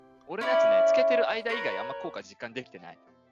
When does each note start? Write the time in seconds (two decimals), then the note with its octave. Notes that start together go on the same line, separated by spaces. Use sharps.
0.41 C#4 E4 D5
1.49 A#4 B4 C#5